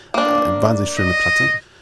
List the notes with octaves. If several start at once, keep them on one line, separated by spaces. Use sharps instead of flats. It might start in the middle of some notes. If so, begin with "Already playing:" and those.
A#3 D4
D#5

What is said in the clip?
Äh, wahnsinnig schöne Platte.